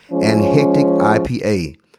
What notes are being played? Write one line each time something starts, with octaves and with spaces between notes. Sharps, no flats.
F3 G#3 C#4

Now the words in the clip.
and Hectic IPA.